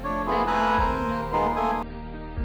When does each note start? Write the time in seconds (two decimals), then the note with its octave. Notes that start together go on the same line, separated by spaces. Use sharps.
0.04 D4 C#5
0.27 B3 E4 F4 G#4
0.47 A3 A4 B4 G#5 A#5 F#6
0.79 A#4 C5
1.33 G#3 B3 D#4 F4 A#4 C6
1.56 A3 A#3 A4 G#5 D#6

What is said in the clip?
that I know.